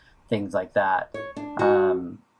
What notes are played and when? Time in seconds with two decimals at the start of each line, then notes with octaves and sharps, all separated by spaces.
1.14 C#5
1.36 D4
1.59 F#4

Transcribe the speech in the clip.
things like that. Um,